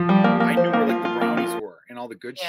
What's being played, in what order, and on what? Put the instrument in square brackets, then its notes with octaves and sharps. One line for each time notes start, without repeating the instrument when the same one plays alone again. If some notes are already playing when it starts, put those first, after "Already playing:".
Already playing: [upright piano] F3
[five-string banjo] G3
A#3
A#3
C5
A#3
F4
F4
A#3
F4